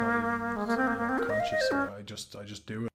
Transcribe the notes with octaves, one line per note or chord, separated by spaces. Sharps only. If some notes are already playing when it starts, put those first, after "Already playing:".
Already playing: A#3
G#3
A#3
C4
A#3
A#3
C4
A#4
D#5
F5
D#5
C5
C#4